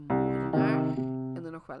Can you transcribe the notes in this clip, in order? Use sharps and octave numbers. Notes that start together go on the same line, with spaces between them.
C2
C3 D#3
C3